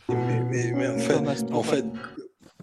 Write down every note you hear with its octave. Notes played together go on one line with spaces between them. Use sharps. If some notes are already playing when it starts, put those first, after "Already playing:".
B2
B2
B2
C#4
A#3
A#3
A#3
A#3
A#3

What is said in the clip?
Mais, mais, mais en fait, Thomas en fait,